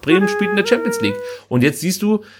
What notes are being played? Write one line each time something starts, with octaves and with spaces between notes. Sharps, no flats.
F#4
G#4
A#4
B4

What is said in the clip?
Bremen spielt in der Champions League. Und jetzt siehst du,